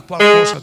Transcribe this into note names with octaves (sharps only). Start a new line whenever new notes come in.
G#3